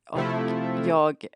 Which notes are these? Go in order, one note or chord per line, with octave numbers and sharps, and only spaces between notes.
C3 F3 A3 E4